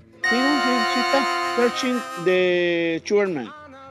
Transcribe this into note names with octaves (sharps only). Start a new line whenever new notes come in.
C4 F4 F#5 D#6 F6 A#6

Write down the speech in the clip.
sí, no, sí, sí está. Searching de Sugarman.